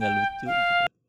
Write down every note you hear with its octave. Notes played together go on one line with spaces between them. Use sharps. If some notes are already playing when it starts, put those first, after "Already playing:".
Already playing: G5
F5